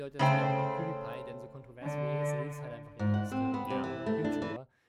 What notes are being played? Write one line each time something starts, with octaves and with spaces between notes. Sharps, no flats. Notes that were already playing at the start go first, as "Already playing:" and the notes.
C#3 A3 C5 G5
D3
G#2
F#5
C4
B3
C3
E3
A3
D4
E3